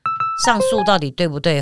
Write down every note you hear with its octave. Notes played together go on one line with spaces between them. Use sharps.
E6
E6
A#5
C5
G#5